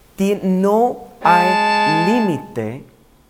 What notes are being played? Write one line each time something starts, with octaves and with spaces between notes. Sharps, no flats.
G#3 A5